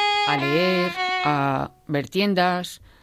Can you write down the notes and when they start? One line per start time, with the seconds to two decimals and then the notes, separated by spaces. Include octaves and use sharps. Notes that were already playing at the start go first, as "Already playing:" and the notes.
Already playing: G#4
0.41 F4
0.96 F#4